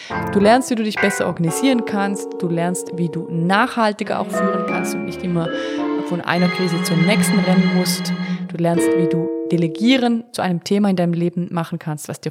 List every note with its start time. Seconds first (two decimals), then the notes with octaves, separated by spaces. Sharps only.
0.10 F2 A2 C#3 F3 C4
0.42 E4
0.96 F#4 G4 B4 C5 F5 F#5
1.47 C#4 F#4 A4 A#4
3.97 F#3 G#3
4.33 F4 B4 E5 D#6
4.68 C#4 F4 F#4 G#5 D7
5.03 D#2 C4
5.45 D4 E4 A4 C5 E6 G#6 F#7
5.78 F4 D5 A#5
6.32 D#3 F3 F#3 G#4 G#6 C7
8.74 E4 A#4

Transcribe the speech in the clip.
Du lernst, wie du dich besser organisieren kannst. Du lernst, wie du nachhaltiger auch führen kannst und nicht immer von einer Krise zur nächsten rennen musst. Du lernst, wie du Delegieren zu einem Thema in deinem Leben machen kannst, was dir